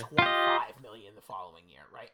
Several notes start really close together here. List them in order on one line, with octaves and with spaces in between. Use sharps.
F4 G4 D#5